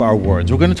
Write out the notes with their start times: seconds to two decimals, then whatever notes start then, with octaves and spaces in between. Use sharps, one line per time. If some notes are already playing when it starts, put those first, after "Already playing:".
Already playing: A#3
0.24 F2